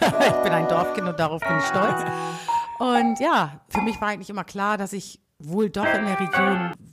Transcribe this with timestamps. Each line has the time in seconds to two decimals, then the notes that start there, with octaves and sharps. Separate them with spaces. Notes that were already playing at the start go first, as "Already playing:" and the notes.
0.12 B2 D4 F4 G#4 D#5 E5
1.42 C#4 A#4 E5 F6
1.64 E3 F#4 G#4 G5
2.48 A#5
2.95 G5
3.75 A5
5.83 D#4 E4 G4 C5
5.98 G4
6.33 C4 G4 C#5 F#5
6.47 F4 G#4 A4